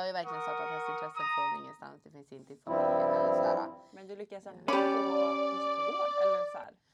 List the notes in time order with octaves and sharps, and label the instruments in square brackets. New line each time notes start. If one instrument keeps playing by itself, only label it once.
[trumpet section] A#4 F#5 C#6 D#6
A#5 D#6
[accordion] G2 F3 G3 C4 E4
[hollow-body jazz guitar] C#4 [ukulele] G4 B5 [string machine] D5 [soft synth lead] D6